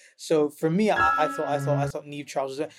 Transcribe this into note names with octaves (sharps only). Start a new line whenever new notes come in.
C#4 E6 F6 G#6
C#3